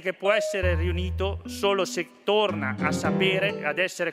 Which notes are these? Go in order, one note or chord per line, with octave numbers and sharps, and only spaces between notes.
D#5
E2
B3
G#2
F#2 C3 D#3 F3
D#3 E3 G3 D#4 F4
A4